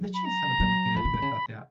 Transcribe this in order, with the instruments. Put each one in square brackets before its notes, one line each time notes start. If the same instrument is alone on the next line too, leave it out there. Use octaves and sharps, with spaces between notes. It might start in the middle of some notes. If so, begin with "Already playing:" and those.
Already playing: [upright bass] F#3
[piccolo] B5
A#5
[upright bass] F#3
[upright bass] F3 [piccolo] B5
[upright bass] D#3
D3
C#3